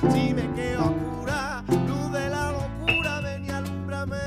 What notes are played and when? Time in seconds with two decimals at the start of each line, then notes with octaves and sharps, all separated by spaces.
0.03 D3 F3 B3 C4
0.79 D#3 E4
1.68 C3 F3
2.88 E7 F7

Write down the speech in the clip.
Si me quedo a cura, luz de la locura, ven y alúmbrame.